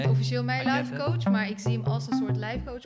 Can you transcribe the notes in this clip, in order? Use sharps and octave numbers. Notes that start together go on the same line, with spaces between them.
C3
B3
A#2
G3
B2
C#3
C4
B2
B1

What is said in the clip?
niet officieel mijn life coach, maar ik zie hem als een soort life coach,